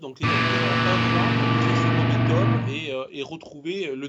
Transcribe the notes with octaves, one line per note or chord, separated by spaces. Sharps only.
A#2 E3